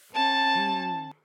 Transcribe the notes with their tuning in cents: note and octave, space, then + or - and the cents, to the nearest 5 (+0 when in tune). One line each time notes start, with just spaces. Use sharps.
C#4 -40 A5 +0